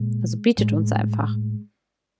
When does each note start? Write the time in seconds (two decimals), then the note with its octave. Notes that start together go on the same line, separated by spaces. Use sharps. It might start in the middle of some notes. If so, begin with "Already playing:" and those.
Already playing: A#2 G#3
0.58 A2 G#3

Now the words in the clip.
Also bietet uns einfach